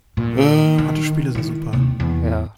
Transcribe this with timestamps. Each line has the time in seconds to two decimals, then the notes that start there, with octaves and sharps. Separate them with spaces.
0.17 A#2
0.78 D#3
1.35 D#3 E4
1.73 D#2 C3
2.00 E2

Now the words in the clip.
Ähm, Harte Spiele sind super. Ja,